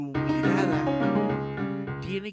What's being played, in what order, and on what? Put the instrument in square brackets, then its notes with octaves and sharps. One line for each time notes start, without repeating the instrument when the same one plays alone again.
[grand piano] C#2 [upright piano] D#4
[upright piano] D#4
[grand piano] C#3 G3 [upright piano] D#4
[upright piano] F4
[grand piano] C#2 [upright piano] D#4
[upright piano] C#4
[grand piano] C#3 G3 [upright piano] A#3
[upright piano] G#3
[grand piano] C#2
C#3 G3
C#2